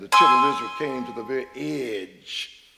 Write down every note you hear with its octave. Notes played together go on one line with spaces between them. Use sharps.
G#5 C6 E6